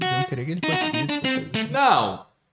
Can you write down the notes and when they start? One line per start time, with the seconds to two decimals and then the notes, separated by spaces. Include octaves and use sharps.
0.02 F#4
0.64 D#4
0.72 F#4
0.82 D#4
0.94 D#4
1.09 D4
1.25 C4
1.55 A3